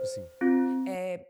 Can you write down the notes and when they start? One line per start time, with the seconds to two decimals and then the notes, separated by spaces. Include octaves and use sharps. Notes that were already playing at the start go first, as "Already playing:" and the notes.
Already playing: C5
0.41 C4 F4